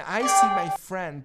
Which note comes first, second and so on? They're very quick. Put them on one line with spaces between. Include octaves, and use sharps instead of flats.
G4 D5 G#4 G5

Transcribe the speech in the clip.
I see my friend